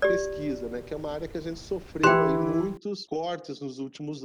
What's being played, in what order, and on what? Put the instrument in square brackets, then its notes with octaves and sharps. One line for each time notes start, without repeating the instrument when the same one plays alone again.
[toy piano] G4 D5
[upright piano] E3 E4 [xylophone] G4 F#6 [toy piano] G5 C6